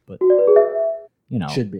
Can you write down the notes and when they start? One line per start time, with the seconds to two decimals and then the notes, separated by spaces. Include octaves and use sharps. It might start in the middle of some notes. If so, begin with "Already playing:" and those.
0.21 F#4
0.30 D5
0.39 B4
0.47 G#4
0.56 E5